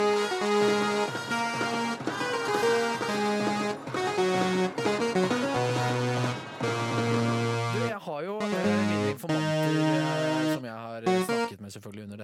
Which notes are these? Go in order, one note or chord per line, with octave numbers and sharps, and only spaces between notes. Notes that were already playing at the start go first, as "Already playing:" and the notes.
Already playing: G#3 G#4
F#4
G#3 G#4
A#3 A#4
B4
A#4
G#4
A#3 A#4
A#4
G#3 G#4
F#4
G#4
F#3 F#4
A#4
G#3 G#4
A#3 A#4
F#3 F#4
B3
C#4
B2 B3
A#2 A#3
G#3
F#3
G#2 G#3
D#3 D#4
F#3 F#4
A#3 A#4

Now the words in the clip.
Du, jeg har jo eh, mine informanter eh, som jeg har snakket med selvfølgelig under